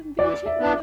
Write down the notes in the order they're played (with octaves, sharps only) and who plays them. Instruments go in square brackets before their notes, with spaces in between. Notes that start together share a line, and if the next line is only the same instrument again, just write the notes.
[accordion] E3 [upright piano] D5
[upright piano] E5
[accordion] B3 D4